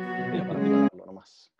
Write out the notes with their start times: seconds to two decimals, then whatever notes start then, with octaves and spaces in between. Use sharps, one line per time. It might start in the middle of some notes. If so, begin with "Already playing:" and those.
Already playing: F#3 B3 F#4
0.18 B2
0.52 C#3 G#3 C#4 G#4